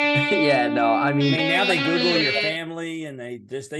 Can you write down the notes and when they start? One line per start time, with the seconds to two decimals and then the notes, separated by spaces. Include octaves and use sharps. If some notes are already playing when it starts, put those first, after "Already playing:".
Already playing: D4
1.21 C#4
1.39 C#4
1.58 B3
1.78 C#4
1.97 B3
2.12 A3
2.21 G#3